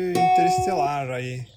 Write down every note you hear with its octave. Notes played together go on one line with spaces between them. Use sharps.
F#4